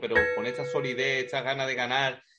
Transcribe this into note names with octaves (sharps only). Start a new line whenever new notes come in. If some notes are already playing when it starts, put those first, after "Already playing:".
B4 G#6 A#6 C#7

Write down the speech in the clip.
Pero con esta solidez, esta ganas de ganar